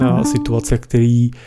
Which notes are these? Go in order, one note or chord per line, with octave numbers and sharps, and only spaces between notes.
C4
F3
A3
D4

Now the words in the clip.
situace, které